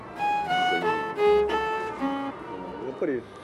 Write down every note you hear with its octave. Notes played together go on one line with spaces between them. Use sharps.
G#5
F#5
A4
G#4
A4
C#4